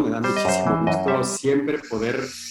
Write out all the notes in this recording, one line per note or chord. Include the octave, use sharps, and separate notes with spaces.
G3 C5
D#5
F#2 C5
E3
F#2 D#5
G3 E5